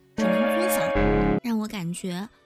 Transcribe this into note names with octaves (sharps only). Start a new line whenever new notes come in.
A3 D#4 C#5 D5 F5 G#5
F1 G#2 C#3 F3 G#3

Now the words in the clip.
只能租房，让我感觉